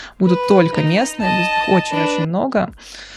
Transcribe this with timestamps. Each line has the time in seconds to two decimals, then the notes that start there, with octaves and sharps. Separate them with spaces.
0.25 B4
0.75 D#4
1.21 D#5 A5
1.91 D4 B4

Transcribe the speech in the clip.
будут только местные, будет их очень-очень много.